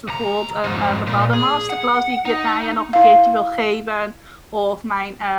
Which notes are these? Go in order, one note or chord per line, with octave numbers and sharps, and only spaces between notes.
D2 A#5
F2 G#2
A#2
G#4
F#5
D#4
E4 F5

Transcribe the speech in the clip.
Bijvoorbeeld een uh, bepaalde masterclass die ik dit najaar nog een keertje wil geven. Of mijn